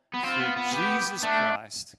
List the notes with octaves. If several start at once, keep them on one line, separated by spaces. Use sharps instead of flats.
B3
C4 F4
B3
B3
B3 G4
A3 D4